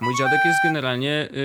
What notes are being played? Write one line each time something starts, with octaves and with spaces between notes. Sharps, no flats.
B5
C#6
G5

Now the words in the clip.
mój dziadek jest generalnie